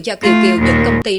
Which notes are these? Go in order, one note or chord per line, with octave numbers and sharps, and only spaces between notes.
A3 F4
D#2 A#2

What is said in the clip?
cho Kiều Kiều những công ty